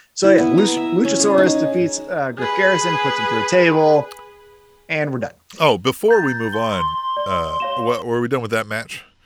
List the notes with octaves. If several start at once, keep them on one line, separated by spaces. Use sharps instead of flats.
E4
B3
A#5
E5
C#4
G#4
D#4
G#4 B4
A#5 G6 A6
C6
D5
C#5 F5 E7